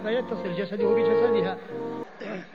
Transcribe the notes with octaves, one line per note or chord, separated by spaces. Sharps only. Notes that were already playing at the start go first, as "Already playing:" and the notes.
Already playing: F#2 F3 A#3
C5
A2 A3 C#4 A#4
C3 F3 A#3 D#4 A#4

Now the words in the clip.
فيتصل جسده بجسدها.